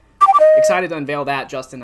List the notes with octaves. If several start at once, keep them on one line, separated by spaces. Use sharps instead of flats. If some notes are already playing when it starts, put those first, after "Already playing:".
D6
G5
D6
D#5